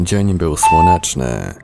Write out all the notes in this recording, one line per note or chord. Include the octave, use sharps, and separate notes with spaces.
A5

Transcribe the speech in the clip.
dzień był słoneczny.